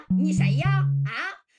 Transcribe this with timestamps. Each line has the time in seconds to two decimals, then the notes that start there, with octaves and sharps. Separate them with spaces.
0.10 F#3
0.37 C#3
0.65 C#3